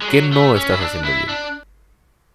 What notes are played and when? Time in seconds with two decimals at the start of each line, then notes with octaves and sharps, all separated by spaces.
0.02 G#3
0.08 F#3
0.32 A3
0.56 C#4
0.72 E4
0.81 D4
1.05 E4
1.29 D4